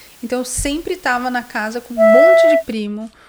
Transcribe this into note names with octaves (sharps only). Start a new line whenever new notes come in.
E5